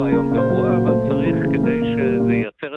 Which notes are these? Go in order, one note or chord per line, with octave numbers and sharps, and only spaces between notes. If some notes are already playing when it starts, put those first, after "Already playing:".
Already playing: C#3
A#3 A#4
A#2
C5
F#3
A#2
A3 C5
C#3
E3
C#3
A#3
A#2
G3
A#2